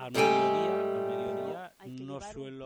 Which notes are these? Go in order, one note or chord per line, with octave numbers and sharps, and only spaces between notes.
G#2 G3 A3 A#3 G5 G#5